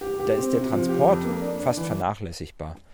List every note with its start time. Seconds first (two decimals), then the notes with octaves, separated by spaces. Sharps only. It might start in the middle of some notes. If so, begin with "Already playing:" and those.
0.01 G4
0.19 G4
0.37 C4
0.55 C3
0.72 F3
0.89 G4
1.07 F2
1.25 A#3
1.42 D4
1.60 D4
1.77 E3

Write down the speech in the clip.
da ist der Transport fast vernachlässigbar.